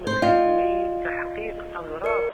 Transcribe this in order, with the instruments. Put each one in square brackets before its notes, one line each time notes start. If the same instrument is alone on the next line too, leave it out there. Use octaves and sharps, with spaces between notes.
[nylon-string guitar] C5
[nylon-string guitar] F4 [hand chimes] D5 D#5 G5
[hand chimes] A#4 D5 C#7